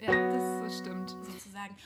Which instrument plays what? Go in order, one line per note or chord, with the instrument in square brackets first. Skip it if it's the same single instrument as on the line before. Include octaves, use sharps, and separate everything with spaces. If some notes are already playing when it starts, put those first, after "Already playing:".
[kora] F#3 B3 [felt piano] F#4 A#6